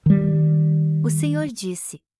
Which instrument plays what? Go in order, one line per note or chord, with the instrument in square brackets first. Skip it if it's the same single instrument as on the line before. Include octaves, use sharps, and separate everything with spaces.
[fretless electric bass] D#3 G3